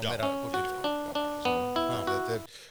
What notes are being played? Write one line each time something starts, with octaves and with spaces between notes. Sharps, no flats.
C#4
F#4
D4
D4
B3
E4
F#4